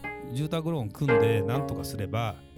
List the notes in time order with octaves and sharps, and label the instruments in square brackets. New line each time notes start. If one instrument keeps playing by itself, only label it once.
[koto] G#4
C#3 F3 A#3 G#4 A#4 C5
C#3